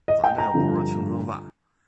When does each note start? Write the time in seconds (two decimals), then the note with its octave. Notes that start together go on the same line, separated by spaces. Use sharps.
0.08 D#5
0.24 G5
0.38 A#5
0.54 G2 D3 F3